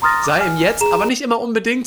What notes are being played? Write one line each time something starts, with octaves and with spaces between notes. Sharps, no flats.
A#5 C6 D#6 F6 A6 A#6
D6
G#5 F6
G#4 A#5 E7